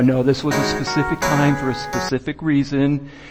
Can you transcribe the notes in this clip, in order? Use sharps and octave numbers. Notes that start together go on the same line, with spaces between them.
D#3 G#3 C#4 D#4 E4 F#4
F#4 A#4
F#3 A#3 C#4 E4 G#4 B4
F#3